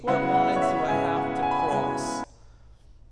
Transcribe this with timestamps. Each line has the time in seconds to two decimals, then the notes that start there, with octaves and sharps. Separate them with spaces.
0.07 C#3 G#3 B3 E4 F#5
0.34 F#5
0.56 C#5
0.62 E5
0.88 C#3 G#3 B3 E4 G#5
1.16 F#5
1.43 G#5
1.51 B5
1.59 G#5
1.70 C#3 G#3 B3 E4 G#5